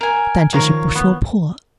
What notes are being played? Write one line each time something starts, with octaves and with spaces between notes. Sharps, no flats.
A#4 G#5
D#3 F3 A#4 C#5 F5
B3